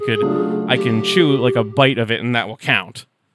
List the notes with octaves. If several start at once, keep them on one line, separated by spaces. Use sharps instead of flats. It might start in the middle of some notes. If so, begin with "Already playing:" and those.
Already playing: G#4
C#3 F#3 A3 D4 F4
G4